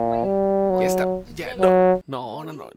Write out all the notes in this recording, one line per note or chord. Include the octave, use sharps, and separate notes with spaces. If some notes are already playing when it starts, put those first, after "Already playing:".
Already playing: A#2
G3
F#3
F#3